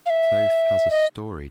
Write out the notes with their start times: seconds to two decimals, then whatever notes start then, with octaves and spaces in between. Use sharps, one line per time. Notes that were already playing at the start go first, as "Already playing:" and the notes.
0.06 F5
0.10 E5
0.91 D#5